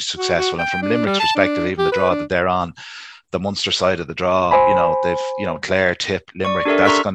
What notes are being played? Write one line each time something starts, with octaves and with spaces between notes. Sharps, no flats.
F#4
F#4
G5
D4
G3
A5
D4
G4
B4
D4
C5 G#5 B5
D5 C#6
D4 G4 A4 A#4 D5 E5
A#5 C6 C#6 E6 F#6 B6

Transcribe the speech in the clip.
successful. And from Limerick's perspective, even the draw that they're on, the Munster side of the draw, you know, they've, you know, Clare, Tip, Limerick, that's going